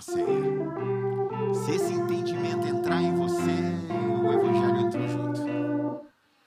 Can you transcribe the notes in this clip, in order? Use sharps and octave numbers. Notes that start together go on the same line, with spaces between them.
F4
A4
D2 C3 G3 D4 G4
G4
E4
B1 B2 G3 G4
B1 B2 G3 A4
G4
A4
G4
B1 A2 E3 G3 F4
B1 A2 E3 G3
G2 F3 C4 E4
G2 F3 C4 E4
B1 A2 G3 F4
A4
G4
B1 A2 G3 F4
B2 B3 D4 F4
B2 B3 F4